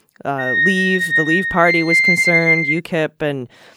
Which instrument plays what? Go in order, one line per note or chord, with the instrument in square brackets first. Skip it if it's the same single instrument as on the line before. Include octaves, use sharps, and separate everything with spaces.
[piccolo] A#6
C7